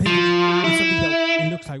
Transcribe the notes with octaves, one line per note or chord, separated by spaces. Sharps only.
F3
E4